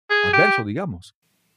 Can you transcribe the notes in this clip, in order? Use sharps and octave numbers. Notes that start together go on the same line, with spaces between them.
G#4
G4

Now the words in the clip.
adversos, digamos.